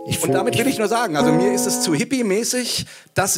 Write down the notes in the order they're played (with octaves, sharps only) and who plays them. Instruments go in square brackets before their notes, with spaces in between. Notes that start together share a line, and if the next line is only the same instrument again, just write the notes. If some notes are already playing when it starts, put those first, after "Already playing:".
Already playing: [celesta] E4 A4 C5 G#5
F4 G#4 C#5 F5
[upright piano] B3 [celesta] A4 C#5 F#5 A#5